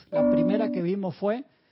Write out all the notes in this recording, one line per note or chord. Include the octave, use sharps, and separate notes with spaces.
B3 D4 D5